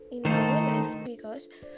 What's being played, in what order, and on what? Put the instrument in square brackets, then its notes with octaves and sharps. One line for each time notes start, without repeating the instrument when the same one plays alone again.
[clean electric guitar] D#3 A3 D#4 A4 C5